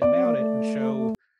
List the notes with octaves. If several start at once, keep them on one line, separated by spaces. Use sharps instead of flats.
B3 D5
C4
A#3
A3